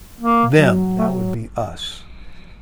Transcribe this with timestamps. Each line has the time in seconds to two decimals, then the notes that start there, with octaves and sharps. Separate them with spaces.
0.21 A#3
0.59 F#3
0.98 A3